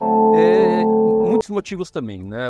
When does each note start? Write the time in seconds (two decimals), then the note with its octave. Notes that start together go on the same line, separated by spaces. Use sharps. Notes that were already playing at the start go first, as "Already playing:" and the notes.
Already playing: D3 F#3 A3 C4 A4
0.54 D3 F#3 A3 C4
1.20 A2 G3 A#3